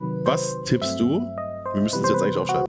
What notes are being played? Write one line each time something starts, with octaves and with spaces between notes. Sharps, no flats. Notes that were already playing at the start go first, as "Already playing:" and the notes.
Already playing: C3 D#3 F#3 B4
C5
G2 F#3 A3 C4 E5
D#5
C5
C3 E3 G3 B3 B4
C5
B4
F#4